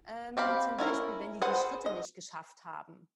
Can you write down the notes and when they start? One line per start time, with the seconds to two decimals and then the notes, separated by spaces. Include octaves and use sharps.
0.37 C4 G4 F5 B5
0.78 C#4 E4 F4 A#4
1.42 G#4 B4 C5 F#5
1.86 D#5